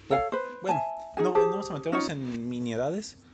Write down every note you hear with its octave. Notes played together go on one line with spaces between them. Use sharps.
A4 C#5 F5
B4 C5
E5 G#5 A5
D#4 F#4 G#4 G#5
G4 G#4 C5 A5
C#4 D#4 F4 C#5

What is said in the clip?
bueno, no, no vamos a meternos en miniedades